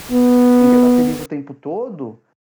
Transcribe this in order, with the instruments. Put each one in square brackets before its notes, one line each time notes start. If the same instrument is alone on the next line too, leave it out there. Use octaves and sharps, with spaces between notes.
[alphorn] B3